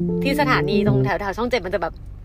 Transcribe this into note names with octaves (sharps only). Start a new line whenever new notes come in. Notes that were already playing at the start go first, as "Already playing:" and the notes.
Already playing: F3
A4
D4
D3
A4
G#3
C3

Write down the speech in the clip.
ที่สถานีตรงแถวแถวช่องเจ็ดมันจะแบบ